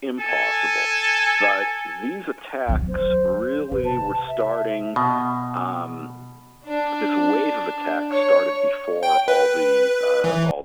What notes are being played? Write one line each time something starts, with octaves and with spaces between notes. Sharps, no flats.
A4 G#5
D3 F#3
C5
C3 B4
A5
E5
B2
D4
C#5
G5
B4
E3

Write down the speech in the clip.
impossible, but these attacks really were starting. Um, this wave of attacks started before all the uh, all